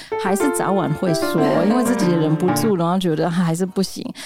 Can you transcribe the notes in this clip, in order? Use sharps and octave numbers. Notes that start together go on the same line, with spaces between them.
A4
G4
F4 A4
E4 G4
D4 F4
C4 E4
A#3 D4
A3 C4
G3 A#3
G3
D3 F3
A#2 D3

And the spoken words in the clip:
还是早晚会说，因为自己也忍不住，然后觉得还是不行。